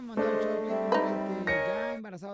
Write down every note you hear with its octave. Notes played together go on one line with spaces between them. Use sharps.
G#3 A3 D4 C5 D#5
G3 C4 E5
D#4 B4
A#4 C#5 D#5 G#5 A#6 C#7